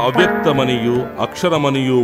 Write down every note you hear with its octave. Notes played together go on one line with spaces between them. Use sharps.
G#3 A#3